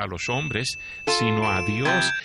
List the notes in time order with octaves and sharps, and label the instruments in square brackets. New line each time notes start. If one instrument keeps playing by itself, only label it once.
[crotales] E7
[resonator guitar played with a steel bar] F4 A4
[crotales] D7 E7
[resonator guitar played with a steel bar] C3 F3 G3 [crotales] G6 G#6